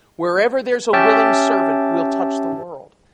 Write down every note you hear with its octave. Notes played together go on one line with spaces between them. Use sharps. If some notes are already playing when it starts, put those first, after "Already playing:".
C#4 G4 E5 G5 A5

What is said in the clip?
Wherever there's a willing servant, we'll touch the world.